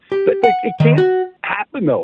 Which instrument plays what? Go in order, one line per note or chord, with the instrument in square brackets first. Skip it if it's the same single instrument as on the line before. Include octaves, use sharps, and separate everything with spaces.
[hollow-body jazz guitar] G4
F#5
D#3
F#4